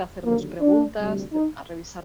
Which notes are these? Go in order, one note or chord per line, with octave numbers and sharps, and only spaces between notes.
D#2 D3 F#3 A#3
D4
D2 C3 G3
D#4